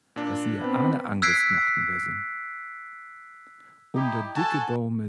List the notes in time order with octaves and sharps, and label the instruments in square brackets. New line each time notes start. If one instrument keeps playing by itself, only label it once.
[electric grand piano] A#2 D4
[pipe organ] B3 C4 B4
[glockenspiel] E6 F#6 G#6 B6 C7 D7
[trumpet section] D#4 E4 G4
F#4 A4 G#5 A5